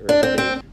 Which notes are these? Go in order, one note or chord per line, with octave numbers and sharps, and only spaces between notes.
D4
C4
C4